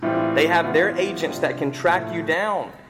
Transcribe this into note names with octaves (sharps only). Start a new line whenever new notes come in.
A2 E3 G3 C4 F4
E3 B3 F4
C3 G3 D4 F4
A2 F3 A3